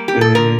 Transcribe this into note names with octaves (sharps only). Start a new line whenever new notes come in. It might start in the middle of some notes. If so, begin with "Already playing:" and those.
Already playing: G3 A#3
G4
A4
D3 A#4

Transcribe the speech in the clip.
e,